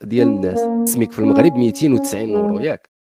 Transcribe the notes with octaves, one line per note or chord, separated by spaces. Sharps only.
C#4
A#3
C#4
C#4
G#3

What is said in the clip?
ديال الناس. السميك في المغرب 290 أورو ياك.